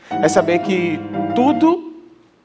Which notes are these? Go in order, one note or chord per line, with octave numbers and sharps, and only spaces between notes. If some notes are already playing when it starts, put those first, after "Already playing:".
G#2 E3 G3 F#5
F#5
E5
F5
G#2 E3 G3
G#2 E3 G3 F5
F5
F5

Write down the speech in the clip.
é saber que tudo